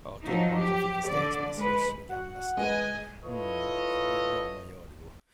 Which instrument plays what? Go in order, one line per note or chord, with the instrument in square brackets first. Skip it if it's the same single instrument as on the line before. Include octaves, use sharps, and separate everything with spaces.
[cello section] F3 F#3 D#4
G4
D3 D5
G#3 B4
[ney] F#4 [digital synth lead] F#5
[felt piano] G#3 [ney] B4 [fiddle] D#5 G#5
[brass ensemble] E4 F4 A4 B4 C#5 D#5